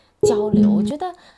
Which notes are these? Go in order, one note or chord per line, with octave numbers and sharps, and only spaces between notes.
G#4
G#3